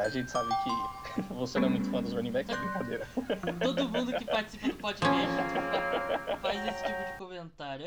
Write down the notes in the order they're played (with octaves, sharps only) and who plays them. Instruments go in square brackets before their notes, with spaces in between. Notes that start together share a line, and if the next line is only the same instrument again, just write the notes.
[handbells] G6
D6
G5
C6
[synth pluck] G3 A3 B3 C#4
D5 C6 F#6 G6 A#6
F3
[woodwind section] C#3 A#3 C4 [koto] F3 C#4
[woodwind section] F#3 G5 A#5